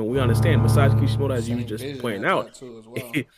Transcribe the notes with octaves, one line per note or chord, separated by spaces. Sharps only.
C#2 A2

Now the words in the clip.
And we understand Masashi Kishimoto, as you just vision pointed out, too as well.